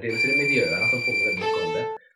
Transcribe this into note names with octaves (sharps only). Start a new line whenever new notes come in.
D7
A4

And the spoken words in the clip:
Dels är det miljöerna som påminner väldigt mycket om det.